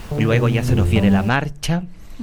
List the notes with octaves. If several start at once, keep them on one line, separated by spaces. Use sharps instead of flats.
D3
B2
F2
G3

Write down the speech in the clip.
luego ya se nos viene la marcha.